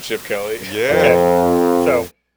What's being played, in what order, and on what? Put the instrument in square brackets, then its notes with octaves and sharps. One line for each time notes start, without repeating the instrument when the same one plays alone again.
[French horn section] F2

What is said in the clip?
Chip Kelly? Yeah. Okay. So,